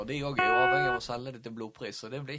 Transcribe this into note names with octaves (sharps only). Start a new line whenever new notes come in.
F#4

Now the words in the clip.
Og de òg er jo avhengig av å selge det til blodpris, så det blir